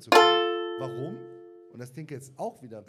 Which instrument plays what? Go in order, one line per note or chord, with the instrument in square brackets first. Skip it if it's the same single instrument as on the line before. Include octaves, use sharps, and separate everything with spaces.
[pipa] F4 A4